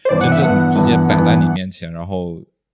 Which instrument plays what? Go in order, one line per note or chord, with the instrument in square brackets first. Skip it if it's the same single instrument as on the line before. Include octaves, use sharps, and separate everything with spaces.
[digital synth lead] C5
[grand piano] G2 E3 B3 [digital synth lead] D5
[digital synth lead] F#5
E5
[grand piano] G2 E3 B3 [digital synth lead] F#5
[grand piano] G2 E3 B3
G2 E3 B3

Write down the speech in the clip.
真正直接摆在你面前，然后